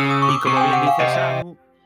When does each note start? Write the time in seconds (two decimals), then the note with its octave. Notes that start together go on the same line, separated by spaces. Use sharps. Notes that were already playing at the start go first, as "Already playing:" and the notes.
Already playing: C#3 E6
0.10 D#6
0.22 C#6
0.29 D6
0.47 C3 C#6
0.57 G#5
0.61 G5
0.73 F#5
0.87 F5
1.00 C3 D#5
1.14 E5